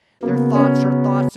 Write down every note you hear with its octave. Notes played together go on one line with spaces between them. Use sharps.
C#3 F#3 A#3 B3
C#4